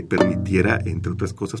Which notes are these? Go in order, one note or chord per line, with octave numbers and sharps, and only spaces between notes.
F#2 A#2 D#3 D5